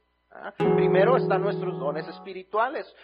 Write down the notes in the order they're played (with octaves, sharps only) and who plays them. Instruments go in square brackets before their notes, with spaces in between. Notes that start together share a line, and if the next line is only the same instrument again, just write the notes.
[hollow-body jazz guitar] E3 [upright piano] F#3 G#4